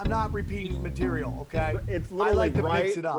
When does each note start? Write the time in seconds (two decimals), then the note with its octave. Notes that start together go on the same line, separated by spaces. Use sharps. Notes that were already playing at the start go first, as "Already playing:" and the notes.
0.05 F1 D#2 A2 C#3
0.70 C2
1.01 A#1 B2 C4
1.54 D#1 G#1 A2
2.33 D#2
2.55 F#2 C3 F3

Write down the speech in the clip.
I'm not repeating material. Okay. It's literally like to right, mix it up.